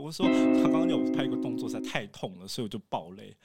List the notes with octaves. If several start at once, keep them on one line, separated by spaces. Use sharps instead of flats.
C4 D#4 F#4 C5 E5